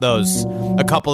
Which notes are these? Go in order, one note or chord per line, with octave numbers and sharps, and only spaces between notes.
F#3
A#2
F#3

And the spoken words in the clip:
those. A couple